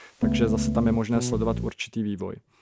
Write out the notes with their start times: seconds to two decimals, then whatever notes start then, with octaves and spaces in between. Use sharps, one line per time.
0.22 C#2 A3 B3
1.15 B2
1.33 A#1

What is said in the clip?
Takže zase tam je možné sledovat určitý vývoj.